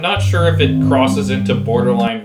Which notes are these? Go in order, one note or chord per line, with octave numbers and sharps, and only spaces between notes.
G2
D#3
C4
G#2
G3
G#2
C#3
G3